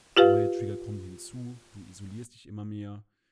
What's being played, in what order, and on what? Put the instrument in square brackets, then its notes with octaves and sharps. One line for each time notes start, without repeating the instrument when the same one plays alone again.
[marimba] F4 G4 B4 F5